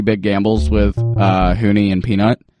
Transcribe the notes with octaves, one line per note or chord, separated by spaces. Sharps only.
D2
B1
A#2
A2
G1